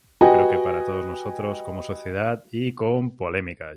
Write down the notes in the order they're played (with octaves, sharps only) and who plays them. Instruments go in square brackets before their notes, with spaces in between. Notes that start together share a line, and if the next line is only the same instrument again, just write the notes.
[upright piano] F#4 G4 B4 D#5 G5 G#5